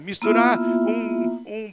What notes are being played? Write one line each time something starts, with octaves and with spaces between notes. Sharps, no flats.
A#3 B3 E4 F4 E5